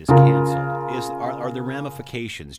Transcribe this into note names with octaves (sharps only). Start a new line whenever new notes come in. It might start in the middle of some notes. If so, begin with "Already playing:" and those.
C#3 F4 A#4